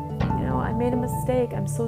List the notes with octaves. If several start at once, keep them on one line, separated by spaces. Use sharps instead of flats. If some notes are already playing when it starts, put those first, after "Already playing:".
E1 B1 F#2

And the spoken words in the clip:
you know, I made a mistake. I'm so